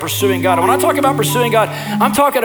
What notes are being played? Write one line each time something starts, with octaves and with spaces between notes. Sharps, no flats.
G#2
C4
B5
F#4
D4
D3
B5
G#3